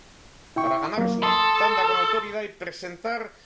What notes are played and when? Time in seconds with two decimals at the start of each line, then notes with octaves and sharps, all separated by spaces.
0.56 E4 G5 C#6
0.98 F#3 A#3
1.23 A4 C6 D#6